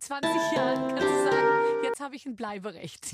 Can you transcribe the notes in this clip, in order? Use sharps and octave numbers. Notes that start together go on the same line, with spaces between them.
E4 A5
C4
D4 G4 C5
A#4